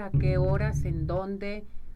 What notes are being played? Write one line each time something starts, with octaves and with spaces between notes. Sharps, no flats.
A1 D2 C#3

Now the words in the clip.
¿A qué horas? ¿En dónde?